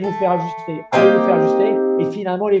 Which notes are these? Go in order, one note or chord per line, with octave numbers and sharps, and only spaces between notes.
A3
A#3 C4 D#4 G4